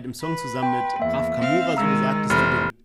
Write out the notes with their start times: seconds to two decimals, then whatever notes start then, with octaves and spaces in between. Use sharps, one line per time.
0.22 B4
0.63 G5 C6
0.99 E2 A#3 E5
1.39 C4 F5
1.77 D#3 G#3 A#5 E6
2.30 F1 E3 C5 F6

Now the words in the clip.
dem Song zusammen mit Raf Kamura so gesagt, dass du den,